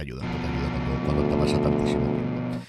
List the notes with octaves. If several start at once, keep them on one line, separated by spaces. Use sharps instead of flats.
B2 F3
D2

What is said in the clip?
ayuda. No te ayuda cuando, cuando te pasa tantísimo tiempo.